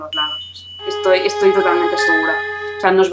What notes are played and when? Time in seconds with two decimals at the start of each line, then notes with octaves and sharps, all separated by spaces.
0.13 F#7
0.82 G#4
1.99 A6